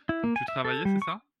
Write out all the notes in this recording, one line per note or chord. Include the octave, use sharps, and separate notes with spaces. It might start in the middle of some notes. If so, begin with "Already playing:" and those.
E4
A#3
G#5
E5
A4
G3
C#6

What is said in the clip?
donc tu travaillais, c'est ça?